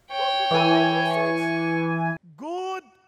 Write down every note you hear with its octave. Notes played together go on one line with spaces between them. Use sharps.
C#5 G5
E3 G#5
C#6